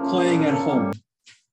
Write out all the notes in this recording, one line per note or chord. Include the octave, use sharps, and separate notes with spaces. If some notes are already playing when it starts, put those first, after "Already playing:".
Already playing: C#3 F3 A#3 C#4 E4
A#2 C#5
A#4
A4 C#5
G3 A#3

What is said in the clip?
playing at home